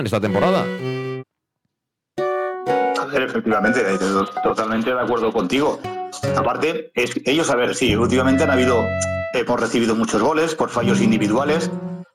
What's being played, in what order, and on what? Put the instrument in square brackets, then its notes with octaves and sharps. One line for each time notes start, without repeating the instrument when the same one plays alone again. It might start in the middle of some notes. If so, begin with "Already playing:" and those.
[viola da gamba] F#3 B4
C3 G4
[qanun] F#4 [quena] D5
[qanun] C#4 A#4 B4 [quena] F#5
[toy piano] F#5
C5
D#6
D#6
F#5
[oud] F#4
F#2 C#3
[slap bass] F#2 C#3 F#3
[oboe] E5
[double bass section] A2 C3 D#3 G3
F3 F#3